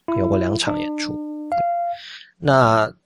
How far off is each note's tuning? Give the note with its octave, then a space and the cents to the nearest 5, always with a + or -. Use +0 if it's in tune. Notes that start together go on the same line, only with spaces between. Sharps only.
E4 +25
D4 +40
F5 -15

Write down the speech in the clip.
有过两场演出。对，那